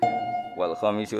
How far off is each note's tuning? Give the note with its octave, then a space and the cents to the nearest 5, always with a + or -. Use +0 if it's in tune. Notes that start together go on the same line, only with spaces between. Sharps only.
F5 +35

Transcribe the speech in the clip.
Wal khamisu